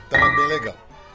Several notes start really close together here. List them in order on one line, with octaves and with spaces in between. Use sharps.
A#6 B6 D6